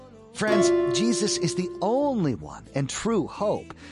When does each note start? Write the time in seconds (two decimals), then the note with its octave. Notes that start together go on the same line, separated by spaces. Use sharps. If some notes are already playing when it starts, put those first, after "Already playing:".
0.47 F4 F#4 D5 E5